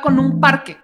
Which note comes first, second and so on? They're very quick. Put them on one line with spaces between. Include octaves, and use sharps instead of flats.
F3 A3 D4 E3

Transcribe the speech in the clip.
con un parque,